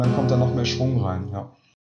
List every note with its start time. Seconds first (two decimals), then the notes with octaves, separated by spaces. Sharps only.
0.04 F2 B2 G#3 B3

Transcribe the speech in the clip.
dann kommt da noch mehr Schwung rein, ja.